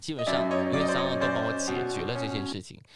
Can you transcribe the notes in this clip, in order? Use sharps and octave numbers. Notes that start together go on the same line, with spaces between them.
D#5
F#2 D5 E5
C#5 D#5
F#2 D5
D#5
C5 D5
C#5 D#5
C#4 C5 D5
B2
C#4